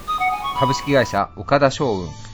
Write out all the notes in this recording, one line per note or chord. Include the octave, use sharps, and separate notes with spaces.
D#6
F#5
G#5
C#6
B5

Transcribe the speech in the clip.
株式会社岡田商運